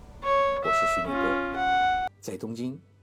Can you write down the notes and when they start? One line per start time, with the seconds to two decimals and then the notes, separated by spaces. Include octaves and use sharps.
0.24 C#5
0.64 E5
1.07 C#4 F4
1.56 F#5